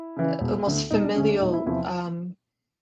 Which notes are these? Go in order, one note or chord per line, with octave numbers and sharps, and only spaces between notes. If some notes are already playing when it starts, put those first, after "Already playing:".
Already playing: E4
C#3 E3
E1
D2 D3
E1 D#4
D4
D2 D3 C#4
D4
E1 D#4
E4
E2 C3 F3 E4